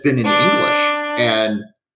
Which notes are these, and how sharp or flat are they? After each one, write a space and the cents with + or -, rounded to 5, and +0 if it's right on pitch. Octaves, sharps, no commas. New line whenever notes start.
D4 +10